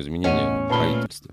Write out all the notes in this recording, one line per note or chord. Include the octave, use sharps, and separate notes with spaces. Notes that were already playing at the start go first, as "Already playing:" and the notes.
A1 E2 C#4 D#5 F#5 D#7
A#2 A3 B4 A5 B5 F6 C7 G7